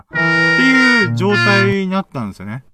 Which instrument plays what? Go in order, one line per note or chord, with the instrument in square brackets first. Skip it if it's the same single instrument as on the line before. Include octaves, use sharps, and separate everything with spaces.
[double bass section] E3 [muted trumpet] A#4
[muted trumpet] A#4
[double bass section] A#2
[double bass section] A#2 [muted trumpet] F4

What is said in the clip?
っていう状態になったんですよね。